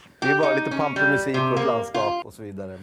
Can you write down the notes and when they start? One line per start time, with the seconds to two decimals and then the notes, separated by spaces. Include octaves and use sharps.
0.22 G4
0.43 D#4
0.71 C#4
0.96 G3
1.34 C3
1.56 A#3
1.94 F4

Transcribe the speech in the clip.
Det är bara lite pampig musik och ett landskap och så vidare.